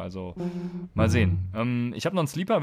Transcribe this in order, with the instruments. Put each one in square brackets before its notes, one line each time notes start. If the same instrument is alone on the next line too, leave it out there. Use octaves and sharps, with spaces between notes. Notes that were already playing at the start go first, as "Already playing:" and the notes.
[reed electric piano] F3 F#3
[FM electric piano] F#2 [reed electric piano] D#3 E3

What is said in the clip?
Also Mal sehen. Ähm, ich habe noch einen Sleeper.